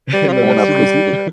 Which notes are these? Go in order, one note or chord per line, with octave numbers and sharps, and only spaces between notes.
G3
F3
G3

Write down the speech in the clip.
Ben, on, apprécie,